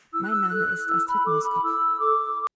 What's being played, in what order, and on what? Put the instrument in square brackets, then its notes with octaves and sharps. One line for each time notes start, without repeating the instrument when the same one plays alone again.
[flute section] E4 E6
F#6
E6
A4 F#6
E4 E6
B5
A4 D6
B5
E4 E6
A4 D6